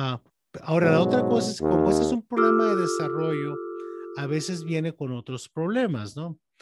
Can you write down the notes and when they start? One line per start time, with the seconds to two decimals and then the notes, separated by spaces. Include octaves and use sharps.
0.81 G#2 B2 F#3
1.61 D#2
2.37 F4 G4 A4 D6 E6 F6